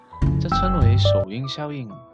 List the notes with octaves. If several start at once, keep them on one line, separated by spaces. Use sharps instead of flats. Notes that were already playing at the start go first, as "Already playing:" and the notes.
F2 C#3 C#4 E4
F#1 G5 E6
D2 G2
D5